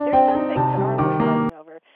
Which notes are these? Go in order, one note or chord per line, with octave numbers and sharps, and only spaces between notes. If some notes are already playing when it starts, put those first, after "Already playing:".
Already playing: D4
C4 G5
D#4
C3 A5
G3
D#3 D6
A#3